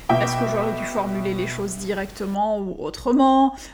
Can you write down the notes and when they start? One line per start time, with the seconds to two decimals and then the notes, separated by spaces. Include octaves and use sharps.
0.09 B2 E5 G5 D6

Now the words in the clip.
est-ce que j'aurais dû formuler les choses directement ou autrement